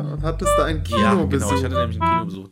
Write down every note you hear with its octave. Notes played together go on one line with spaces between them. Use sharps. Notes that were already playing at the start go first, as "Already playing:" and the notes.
Already playing: D3
G1
G1 D5
F2
D5
G3 C5
F2
F2 B4
E3 D5
F3 E4